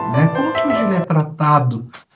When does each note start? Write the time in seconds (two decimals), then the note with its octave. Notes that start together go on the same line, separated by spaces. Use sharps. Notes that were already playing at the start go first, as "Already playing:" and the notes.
Already playing: A2 G3 B3 A5 C6
0.14 D5
0.35 C5
0.55 E5
0.70 E5
0.76 D5